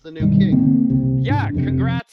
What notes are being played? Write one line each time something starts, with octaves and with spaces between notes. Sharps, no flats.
B1 G2 D#3 G3
D3 A#3 C4
C2 C3
G#2 D4
F1 F2 G#2 C3